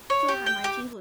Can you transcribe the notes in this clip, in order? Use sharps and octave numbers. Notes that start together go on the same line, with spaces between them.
C#5
G4
G5
G4